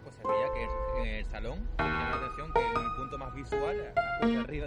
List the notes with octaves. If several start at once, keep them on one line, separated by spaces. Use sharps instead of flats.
A4 C5
D#2
D#6
A#4
D#6
G#4
F5
A#3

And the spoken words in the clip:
pues se veía que en el salón siempre llama la atención que en el punto más visual, justo arriba